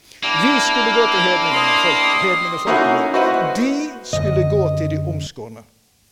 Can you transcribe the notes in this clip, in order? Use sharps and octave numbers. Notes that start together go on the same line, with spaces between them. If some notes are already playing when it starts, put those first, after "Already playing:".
A#3 D4 E4 G4
D#5 C6
A#3 C#4 D#4 E4 F#4 F#5
E4 F#4 B4 C5 D#5 F#5
F#2 D3 D#5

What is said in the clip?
Vi skulle gå til hedningene, folk, hedningefolkene. De skulle gå til de omskårne.